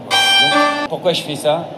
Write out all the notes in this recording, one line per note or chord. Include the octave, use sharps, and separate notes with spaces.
G5
D4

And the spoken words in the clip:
quoi. Donc pourquoi je fais ça?